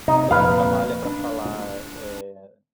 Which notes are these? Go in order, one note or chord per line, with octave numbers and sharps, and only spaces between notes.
C3 D#4
F2 A#2 B4 F5
D4